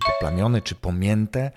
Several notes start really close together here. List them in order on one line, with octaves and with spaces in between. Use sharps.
C#6 E5 C#5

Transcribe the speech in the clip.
poplamione, czy pomięte